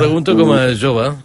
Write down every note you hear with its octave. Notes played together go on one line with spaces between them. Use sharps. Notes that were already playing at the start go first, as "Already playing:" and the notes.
A2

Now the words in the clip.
pregunto com a jove.